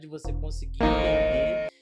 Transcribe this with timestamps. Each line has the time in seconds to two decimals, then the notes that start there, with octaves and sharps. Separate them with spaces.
0.25 E1
0.81 A1 F2 D#3 A#3 D#4